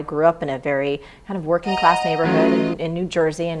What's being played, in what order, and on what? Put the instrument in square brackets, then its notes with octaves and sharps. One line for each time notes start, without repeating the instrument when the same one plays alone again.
[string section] D#5 A#5 [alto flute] F#5
[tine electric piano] E3 F#3 A3 [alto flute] C#4 [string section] F4 D#5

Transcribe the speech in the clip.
grew up in a very kind of working class neighborhood in, in new jersey and